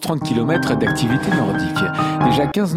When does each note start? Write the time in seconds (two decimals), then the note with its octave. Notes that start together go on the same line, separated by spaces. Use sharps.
0.21 D#3
0.43 C3
0.55 G6
0.66 D2
0.87 D#3 G#6
1.10 G2 G6
1.31 D#3 G#6
1.53 D#3 G6
1.76 D#3 F6
1.99 D#3 D#6
2.20 D2 G#5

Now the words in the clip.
30 km d'activité nordique. Déjà 15